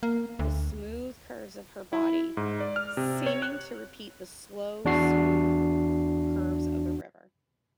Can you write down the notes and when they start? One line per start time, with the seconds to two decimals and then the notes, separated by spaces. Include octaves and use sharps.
0.03 A#3
0.39 D2
1.93 E4
2.37 G#2
2.60 D5
2.76 F6
2.97 C3
3.26 C#5
3.42 F#6
4.85 E2 D4 F#4 C7